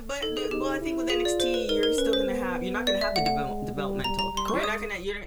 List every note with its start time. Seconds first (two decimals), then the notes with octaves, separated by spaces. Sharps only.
0.22 D#4 A4
0.37 G#4
0.51 D#4 G4
0.81 E4
1.10 F4 G#4
1.25 D5
1.40 C5
1.54 B4
1.69 D#4 A#4
1.83 A#4
1.98 C#4 B4
2.13 C5
2.28 B3
2.87 D5
3.01 E5
3.16 A3 F#5
3.26 F#5
3.45 G#3
3.75 G3
4.04 G3 A#5
4.19 A#5
4.33 G3 C6
4.48 C#6
4.63 G#3 D#6